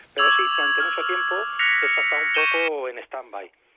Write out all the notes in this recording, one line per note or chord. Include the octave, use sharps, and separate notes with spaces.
C#6 D6 E6 G#6 F7 F#7
F6
F6 F#6 A#6 B6 C#7 F7
C#6 G6 D#7 E7 G7